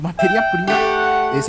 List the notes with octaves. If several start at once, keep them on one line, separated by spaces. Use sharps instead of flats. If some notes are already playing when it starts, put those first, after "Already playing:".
E5 G5
A3 G4 F#5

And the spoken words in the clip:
materia prima es